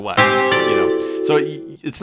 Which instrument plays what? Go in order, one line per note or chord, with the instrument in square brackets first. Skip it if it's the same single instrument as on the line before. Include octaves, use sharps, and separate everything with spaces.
[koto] C4 G4 G#5
[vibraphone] E4 F#4 A4 [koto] D5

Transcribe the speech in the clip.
what you know. So it's